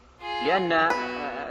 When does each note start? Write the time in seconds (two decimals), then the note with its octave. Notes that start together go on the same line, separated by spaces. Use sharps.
0.20 F4 G#4
0.90 B3 F#4 B4